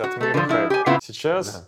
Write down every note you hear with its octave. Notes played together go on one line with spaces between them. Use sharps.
F#4
A3 A4
D3 F3
F3 E4
G4 G#5
A2 C#3 B3 C4 E4 F4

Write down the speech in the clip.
от мира хайпа. Сейчас